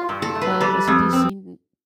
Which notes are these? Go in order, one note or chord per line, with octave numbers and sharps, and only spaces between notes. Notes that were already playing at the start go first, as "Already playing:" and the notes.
Already playing: F4
G2
A4
A3
B4
G3 B4
F2
C4